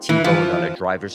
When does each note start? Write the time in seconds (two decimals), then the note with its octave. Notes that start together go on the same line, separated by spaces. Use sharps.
0.09 E3
0.24 F3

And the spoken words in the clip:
T boned on the driver's